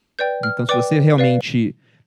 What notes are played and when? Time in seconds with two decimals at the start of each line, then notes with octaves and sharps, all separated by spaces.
0.19 B4 D5 G5 G6
0.43 F6
0.69 B4 D5 G5 D6
1.18 B4 D5 F5